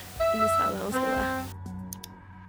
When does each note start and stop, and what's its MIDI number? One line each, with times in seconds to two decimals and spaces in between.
0.20 0.67 76
0.92 1.42 60